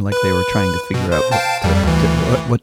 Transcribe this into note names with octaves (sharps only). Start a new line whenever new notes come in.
B4
B2
C5
F5 G5 A5
F2 G3
D2 E3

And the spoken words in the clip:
like they were trying to figure out what to, to what